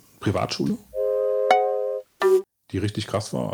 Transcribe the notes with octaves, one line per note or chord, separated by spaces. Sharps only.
G#4 C5 D#5
F#5
G3 F#4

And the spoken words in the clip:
Privatschule, die richtig krass war.